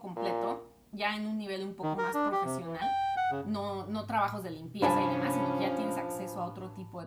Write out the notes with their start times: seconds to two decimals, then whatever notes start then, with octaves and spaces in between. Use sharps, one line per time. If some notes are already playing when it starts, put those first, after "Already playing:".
0.16 A#2
1.83 D#3
1.98 A#4
2.14 D4
2.32 G4
2.45 C3
2.65 E3
2.81 G5
3.17 F#5
3.31 C#3
4.82 G2 F3 C#4 G#5 A5 B5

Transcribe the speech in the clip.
completo, ya en un nivel un poco más profesional no, no trabajos de limpieza y demás, sino que ya tienes acceso a otro tipo de